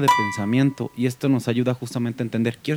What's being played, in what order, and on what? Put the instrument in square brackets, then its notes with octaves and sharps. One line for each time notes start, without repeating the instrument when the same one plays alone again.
[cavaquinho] B5 D6